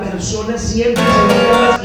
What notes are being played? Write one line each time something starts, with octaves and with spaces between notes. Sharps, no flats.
F2 F3 A3 C#5
B2 G#3
G3 A#3 C#4 C#5
F#4 A#4 F5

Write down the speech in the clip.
persona siempre se ve incapaz.